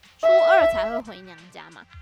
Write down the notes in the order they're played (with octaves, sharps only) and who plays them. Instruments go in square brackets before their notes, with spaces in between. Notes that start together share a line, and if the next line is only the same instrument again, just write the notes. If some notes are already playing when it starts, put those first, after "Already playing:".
[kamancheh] E5